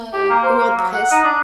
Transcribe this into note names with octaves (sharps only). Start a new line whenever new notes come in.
G4
A#3
C5
A#3
F#3
F#5
D#4
D4